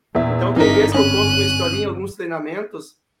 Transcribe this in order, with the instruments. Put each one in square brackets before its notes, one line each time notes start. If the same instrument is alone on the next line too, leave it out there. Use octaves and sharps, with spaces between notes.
[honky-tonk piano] E2 E5 [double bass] A#2
[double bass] G1 G#2 [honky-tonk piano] E3 D4 A#4 [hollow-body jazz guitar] C4 [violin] D#4 B6
[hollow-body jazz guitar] C4 B5 [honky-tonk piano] C#4 [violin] F#6 D#7